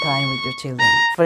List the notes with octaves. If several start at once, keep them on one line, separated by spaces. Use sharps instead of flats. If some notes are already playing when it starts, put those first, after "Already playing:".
Already playing: C#6
A#5